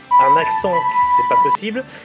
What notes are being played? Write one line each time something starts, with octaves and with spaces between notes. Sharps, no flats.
B5
A5
B5